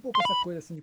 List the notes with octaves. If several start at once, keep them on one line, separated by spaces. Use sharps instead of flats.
C6
F5
B5